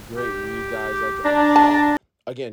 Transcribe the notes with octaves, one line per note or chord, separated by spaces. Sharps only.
G4
D4 A#5
A5